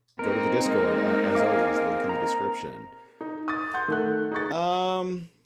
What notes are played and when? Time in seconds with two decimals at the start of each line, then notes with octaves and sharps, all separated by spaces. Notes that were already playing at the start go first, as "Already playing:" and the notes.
0.19 A#3 C4 D#4 A#4
0.66 G#3 A#4
1.35 G#4 F5 D6
2.09 A#5
3.21 D#4
3.48 D#6 A6
3.74 F#5 C6 G6
3.88 D#3 A3 F#6
4.31 D#4 G#4 C#6 A6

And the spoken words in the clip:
go to the Discord. Uh, as always, link in the description. Um.